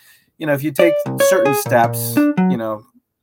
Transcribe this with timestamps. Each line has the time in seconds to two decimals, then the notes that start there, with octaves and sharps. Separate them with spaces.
0.79 D5
1.06 C2
1.20 C#5
1.45 G#4
1.66 A#2
1.84 A#2
2.17 D4
2.37 F#3